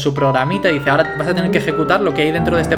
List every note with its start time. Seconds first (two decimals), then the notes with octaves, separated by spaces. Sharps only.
0.17 B5
0.53 D4
0.67 F6
0.86 G4
1.05 A#6
1.26 F#3
1.47 G#3
1.70 E6
1.85 C#4
2.10 G4
2.37 D#2
2.54 A1